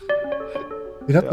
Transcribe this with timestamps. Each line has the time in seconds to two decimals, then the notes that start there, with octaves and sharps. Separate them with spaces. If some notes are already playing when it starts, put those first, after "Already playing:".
Already playing: G4
0.09 F#4 D5
0.24 C#4
0.32 C#5
0.40 A4
0.55 D4 C#5
0.71 A4
0.86 F#4
1.01 C4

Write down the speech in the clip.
Den hatten Ja.